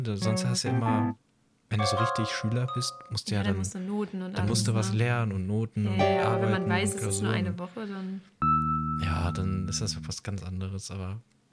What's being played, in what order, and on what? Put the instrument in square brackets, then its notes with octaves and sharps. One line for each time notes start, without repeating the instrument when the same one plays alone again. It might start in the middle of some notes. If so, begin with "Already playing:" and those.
[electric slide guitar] F#3 C#5
B2 C4 G4
G#2 B3 E4 A5
[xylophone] C5 C#5 F5 F#5 C#6 D6
C6 C#6 D#6 F6 G#6
D#6
[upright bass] A2 G3
[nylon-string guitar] G4 G#4 C#5 D5 E5 G5
[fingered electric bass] D#2 [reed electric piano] E6